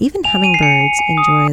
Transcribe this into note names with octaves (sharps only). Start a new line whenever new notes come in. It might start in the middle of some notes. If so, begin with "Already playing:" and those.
G#5 F7
G#5 D#7
C7
G#5 C#7
G#5
G#5
D#6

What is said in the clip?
even hummingbirds enjoy